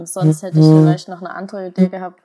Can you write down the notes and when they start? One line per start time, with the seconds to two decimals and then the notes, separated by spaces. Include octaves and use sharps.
0.21 D#3
0.53 D#3
1.78 F#3